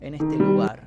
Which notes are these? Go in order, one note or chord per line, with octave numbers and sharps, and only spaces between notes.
D#3
G3